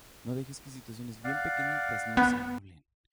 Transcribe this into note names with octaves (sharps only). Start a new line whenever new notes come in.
D5 F5 F#5
B3